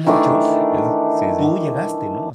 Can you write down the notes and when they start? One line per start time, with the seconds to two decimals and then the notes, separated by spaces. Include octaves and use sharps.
0.06 D#3 E3 A3 D4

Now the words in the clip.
muchos, sí, sí. tú llegaste, ¿no? O